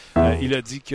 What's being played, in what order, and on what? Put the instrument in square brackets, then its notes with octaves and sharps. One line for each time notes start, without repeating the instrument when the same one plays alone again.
[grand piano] E2 E5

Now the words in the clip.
Euh, il a dit que.